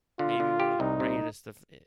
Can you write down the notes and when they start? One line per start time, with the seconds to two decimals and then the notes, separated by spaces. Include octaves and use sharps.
0.19 D3 F4
0.40 D3
0.60 G4
0.80 C2 D#4
1.00 C3